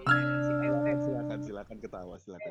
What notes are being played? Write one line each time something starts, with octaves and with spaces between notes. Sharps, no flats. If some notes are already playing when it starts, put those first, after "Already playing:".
C3 D4 E6 F6 G#6